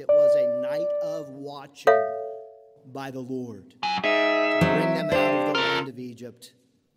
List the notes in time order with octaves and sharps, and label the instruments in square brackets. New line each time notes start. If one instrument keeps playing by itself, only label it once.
[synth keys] D5
[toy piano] A4 C#5 E5 F5
[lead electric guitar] F#3 G#5
[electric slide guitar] D#4 G#4 [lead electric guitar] E5
[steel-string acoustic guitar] F#3 C4
[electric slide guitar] D4 G4 [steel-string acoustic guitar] C5
[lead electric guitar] F4 A4 [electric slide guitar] A#4